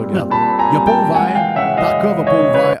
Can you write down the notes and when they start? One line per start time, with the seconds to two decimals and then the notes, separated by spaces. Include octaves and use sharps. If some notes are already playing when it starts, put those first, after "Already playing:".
Already playing: A#2 G3 C4
0.10 A#2
0.30 A#2 A5 B5
0.51 C4
0.59 G#5 A#5
0.73 G3
0.87 G5 A5
0.94 A#2
1.14 G#3 F#5 G#5
1.35 E3 F5 G5
1.56 C#3 E5 F#5
1.77 F#2 D#5 F5
1.99 G#3
2.19 E3
2.27 C#5 D#5
2.40 C#3
2.54 B4 C#5